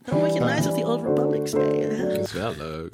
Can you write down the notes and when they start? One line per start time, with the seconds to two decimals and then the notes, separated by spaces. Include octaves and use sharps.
0.12 E3 G3 D4
0.58 E3 G3 D4
1.06 D3 A3 D4 F#4 C5
1.53 D3 A3 D4 F#4 C5
1.99 F#3 A3 D4